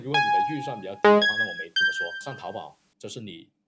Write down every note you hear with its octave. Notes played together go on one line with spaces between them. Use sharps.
G#5
G#3
G#6
G6